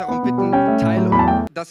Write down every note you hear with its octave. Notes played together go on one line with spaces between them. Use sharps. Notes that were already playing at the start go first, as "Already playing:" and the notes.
Already playing: F#5
B3
B2
G3
C#4 G5
A3
A2
F#3
E2 B5
A5
A3 G5